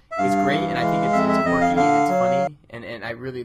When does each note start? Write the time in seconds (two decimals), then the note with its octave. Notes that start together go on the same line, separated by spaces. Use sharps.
0.11 E5
0.18 G2 F5
0.50 E3
0.82 G#3
1.13 F2 E5
1.29 E5
1.45 F2 D#5
1.61 F5
1.76 D3 F5
2.08 F#3